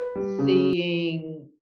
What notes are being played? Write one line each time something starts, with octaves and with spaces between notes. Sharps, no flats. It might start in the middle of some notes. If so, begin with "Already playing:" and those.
Already playing: B4
G3
C#3